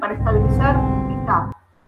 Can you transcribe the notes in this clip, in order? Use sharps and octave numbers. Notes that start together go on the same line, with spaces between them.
G1 C2 G#2 B2 D3 C4